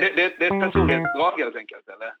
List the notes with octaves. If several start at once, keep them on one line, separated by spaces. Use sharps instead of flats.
G3
E2
E3
F5